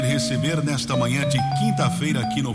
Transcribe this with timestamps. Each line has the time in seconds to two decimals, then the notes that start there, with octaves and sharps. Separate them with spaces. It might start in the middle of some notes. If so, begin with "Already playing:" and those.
Already playing: D#5
0.09 A#3
0.37 D#3
0.66 A#3
0.94 F3 D5
1.23 C#3 D5
1.38 G5
1.52 C#3 F#5
1.80 F3
2.10 A3
2.23 F#5